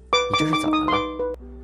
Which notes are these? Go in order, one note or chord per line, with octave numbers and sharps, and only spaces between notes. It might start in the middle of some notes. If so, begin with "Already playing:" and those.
B4 D6
D6
D#4
D6
D#4
D#6
C6
B4 D6
B4